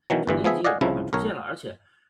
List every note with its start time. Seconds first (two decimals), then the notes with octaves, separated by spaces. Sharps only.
0.10 B2 D#3 E3 F#3
0.27 G1 G2 E3
0.44 F3 B3 G#4 E5
0.64 D5 D#5 F5 F#5 G#5
0.81 C2 C#3 F3 E4
1.13 B1 A#4 C#5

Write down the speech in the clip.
就你已经有爆款出现了，而且